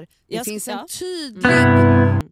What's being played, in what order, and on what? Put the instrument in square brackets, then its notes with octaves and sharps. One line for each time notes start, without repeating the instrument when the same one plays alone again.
[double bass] G2 C3 [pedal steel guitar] B3 E4